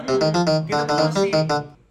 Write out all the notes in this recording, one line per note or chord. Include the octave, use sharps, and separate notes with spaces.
C3
D#3
F3
D#3
D3
D3
D#3
G3
D#3
D3